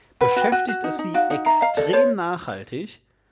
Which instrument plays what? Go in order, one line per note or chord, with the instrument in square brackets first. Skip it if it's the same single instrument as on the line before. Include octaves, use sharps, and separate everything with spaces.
[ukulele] B4 [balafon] F#5
[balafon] F#5
[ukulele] F#4 [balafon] G5
[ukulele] F#4 [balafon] F#5
[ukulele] F#4
D#4
D#4
[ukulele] F#4 [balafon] F5
[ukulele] D#4
[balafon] E5 [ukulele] A#5
[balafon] D#5 [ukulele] F5
[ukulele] A4 [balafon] D5
[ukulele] C5 [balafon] C#5